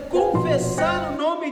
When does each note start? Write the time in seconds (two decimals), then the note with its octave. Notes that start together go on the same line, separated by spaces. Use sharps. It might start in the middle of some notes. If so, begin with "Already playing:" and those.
0.15 B4 C5 F5 G5 G#5
0.34 A#1 B2 C6
0.77 G1 C5 G5 F#6 A#6 C#7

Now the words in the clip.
confessar o nome